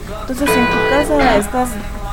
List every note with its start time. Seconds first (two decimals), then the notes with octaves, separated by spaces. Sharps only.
0.48 F2 A2 F3 B4
0.71 G4
1.21 C3 F#3 C4 C#4 D#4 F5